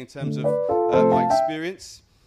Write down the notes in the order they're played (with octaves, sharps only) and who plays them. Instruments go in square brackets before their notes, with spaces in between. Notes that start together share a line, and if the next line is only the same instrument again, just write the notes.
[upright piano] D3 A3
B4 D5
F4 A4
C3 F3 A3 A4 C5
F5 A5
E5 G5